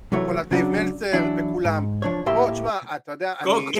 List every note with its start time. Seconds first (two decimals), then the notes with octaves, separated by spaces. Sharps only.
0.12 C2 E3 F#3 A3 C#5
0.51 C#3 F#3 D4
1.13 E3 F#3 D4 E4
1.65 G#2
2.02 F3 D4 C#5
2.26 A2 A3 A#3 G4 E5 C6